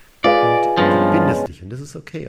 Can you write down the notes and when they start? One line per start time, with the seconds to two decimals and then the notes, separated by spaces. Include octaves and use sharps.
0.24 F4 G#4 B4 D5 D#5 F5
0.77 G2 F3 G#3 B3 C#4